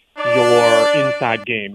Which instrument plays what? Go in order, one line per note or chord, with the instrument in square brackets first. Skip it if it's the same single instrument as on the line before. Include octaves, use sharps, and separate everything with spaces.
[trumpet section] D4 D5